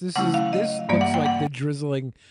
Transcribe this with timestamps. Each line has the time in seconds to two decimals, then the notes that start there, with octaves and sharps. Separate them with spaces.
0.16 C#3 F#3 A3 C#4 E4 F#5
0.34 F5
0.53 D#5
0.89 G2 E3 G3 A#3 D5
1.01 F#5
1.14 G5
1.26 F#5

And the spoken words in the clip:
This is this looks like the drizzling